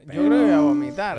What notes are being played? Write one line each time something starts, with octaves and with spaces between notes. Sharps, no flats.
D4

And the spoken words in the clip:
Yo creo que voy a vomitar.